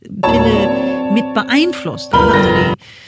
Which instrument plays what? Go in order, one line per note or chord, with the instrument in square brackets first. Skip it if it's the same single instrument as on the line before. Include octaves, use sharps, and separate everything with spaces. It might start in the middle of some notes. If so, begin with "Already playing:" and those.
[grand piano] D1 A#3 [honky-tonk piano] C#5 A5
[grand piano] C4 D5
[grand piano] G1 F6 G7 [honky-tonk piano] A#4 B4 B5
[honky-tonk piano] F1 A#6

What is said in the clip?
Pille mit beeinflusst. Also die